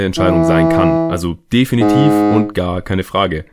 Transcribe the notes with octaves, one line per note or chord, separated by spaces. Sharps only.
E3
G#2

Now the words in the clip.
Entscheidung sein kann. Also definitiv und gar keine Frage.